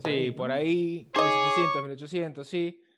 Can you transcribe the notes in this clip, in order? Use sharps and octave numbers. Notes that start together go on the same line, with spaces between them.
G#3
D#4 G#4 C#5 D#5 C#6 D6